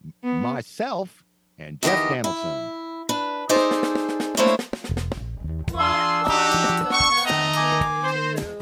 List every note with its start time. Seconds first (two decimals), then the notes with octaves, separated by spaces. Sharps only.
0.24 B3
1.83 E2 D#3 B3 G4 D#5
2.24 E4
3.09 D4 B4
3.49 D#4 G#4 A4 C5 D5
4.37 A3 A#3 D4 E4 C5 C#5
5.79 D4 F4 G#4 C6 E6
6.28 F#4 G4
6.92 C#6
7.26 A3 D#5 A#5
7.56 G#5 D6
8.03 C5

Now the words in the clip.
myself and Jeff Donaldson. What are you gonna do